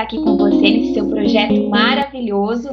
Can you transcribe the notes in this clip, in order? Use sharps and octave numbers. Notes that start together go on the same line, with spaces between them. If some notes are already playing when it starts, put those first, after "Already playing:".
D#4
C#4 F4
C#4 F4
C4 D#4
C4 D#4
A#3 C#4
G#3 C4
A#3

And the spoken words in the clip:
aqui com você nesse seu projeto maravilhoso,